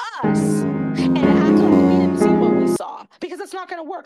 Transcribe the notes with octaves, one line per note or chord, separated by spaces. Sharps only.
F#2 D#3 G#3 D#4
F#2
G#2
F#2
F2
F2
F#2 F3 G#3 C#4
G#2
G#2
F#2
F2 F3 G#3 D#4 G#4
A#2
C3